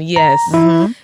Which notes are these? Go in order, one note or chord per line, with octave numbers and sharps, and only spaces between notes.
A#5
E4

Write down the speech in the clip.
Yes. Mhm.